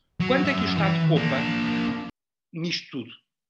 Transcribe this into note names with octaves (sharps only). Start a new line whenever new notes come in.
F#3
F#2 E5
E3
A#3 D4